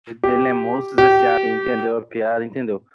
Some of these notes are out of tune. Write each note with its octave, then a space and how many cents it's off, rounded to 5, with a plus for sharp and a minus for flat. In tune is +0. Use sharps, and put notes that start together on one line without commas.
G4 -5
G4 -25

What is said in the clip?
dele é Monstros S.A. Quem entendeu a piada, entendeu.